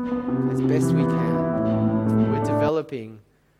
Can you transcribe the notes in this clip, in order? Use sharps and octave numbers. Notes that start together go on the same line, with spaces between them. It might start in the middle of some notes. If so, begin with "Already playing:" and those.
Already playing: B3
B3
C3
C3
C3
E3
B3
B3
E4
A2
A2
A2
A3
A3
D4